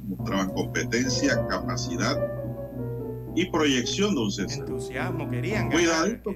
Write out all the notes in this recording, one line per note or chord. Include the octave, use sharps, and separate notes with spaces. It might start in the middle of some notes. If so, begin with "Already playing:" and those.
Already playing: B2
C#2
B2 C#5
B2
C#2 B4
C5
C#5
C#2 D5
B2
B2
C#5
C2 D5
C#5
C2
C#5
B2
A#4
B2 A4
C2
C2
B2 G#4
B2
C2
G#4
C2 G4
B2
E4
B2
C#2